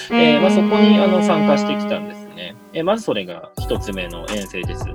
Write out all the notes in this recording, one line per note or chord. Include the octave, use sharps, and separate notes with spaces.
A#3
G#3
G#3
G#3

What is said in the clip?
えー、まあ、そこに、あの、参加してきたんですね。え、まずそれが一つ目の遠征です。